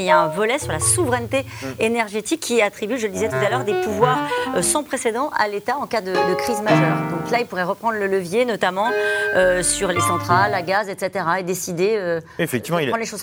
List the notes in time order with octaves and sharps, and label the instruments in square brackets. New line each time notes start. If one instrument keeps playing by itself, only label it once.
[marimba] D#5 A#5 E6 F6
F2 B2
A2
[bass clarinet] F#2
C3
B2
F#4
F#2
D3
D4
B4
C4
C#2
[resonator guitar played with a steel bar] G#4 C#5 G#5
F2 C3 D#3 A#3 E5 A#5
[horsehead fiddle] G#4 D#5 [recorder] G6
[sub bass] F1 [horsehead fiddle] D4
[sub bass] G#2 [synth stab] F5 C6 [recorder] D6
[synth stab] B2 [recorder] F5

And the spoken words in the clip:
y a un volet sur la souveraineté hum. énergétique qui attribue, je le disais tout à l'heure, des pouvoirs euh, sans précédent à l'État en cas de, crise majeure. Donc là, il pourrait reprendre le levier, notamment euh, sur les centrales à gaz, etc., et décider euh, Effectivement, de prendre les choses